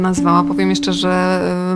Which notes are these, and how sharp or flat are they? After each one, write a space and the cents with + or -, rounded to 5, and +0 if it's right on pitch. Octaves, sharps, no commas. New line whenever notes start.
D4 -40